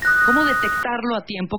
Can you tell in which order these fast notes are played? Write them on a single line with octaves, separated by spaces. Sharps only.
A#6 F#6 D#6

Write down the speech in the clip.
¿Cómo detectarlo a tiempo?